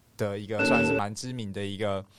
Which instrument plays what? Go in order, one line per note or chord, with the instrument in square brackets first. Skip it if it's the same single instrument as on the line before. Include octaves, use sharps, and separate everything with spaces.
[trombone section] D#2 [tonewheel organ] C#4 A4 [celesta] F#6 E7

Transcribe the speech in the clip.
的一个，算是蛮知名的一个